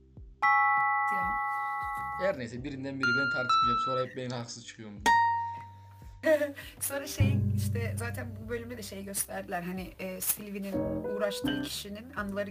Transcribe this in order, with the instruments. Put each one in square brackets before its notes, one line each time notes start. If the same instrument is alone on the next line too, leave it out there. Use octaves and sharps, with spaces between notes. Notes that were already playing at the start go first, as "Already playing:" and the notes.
[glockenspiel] G#5 C#6 E6 B6
[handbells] F6
E6
[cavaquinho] A#5
[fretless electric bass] G2 B2 G#3
[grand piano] F1 D#4 C#5
B4
C3 D4 G6 F#7